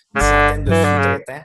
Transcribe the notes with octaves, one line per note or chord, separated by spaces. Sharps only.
C#3
G1 D3
G2 E3 F#3
D3
C#3